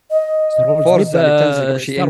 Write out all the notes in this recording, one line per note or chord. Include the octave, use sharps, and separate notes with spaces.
D#5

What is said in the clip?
Star Wars Star.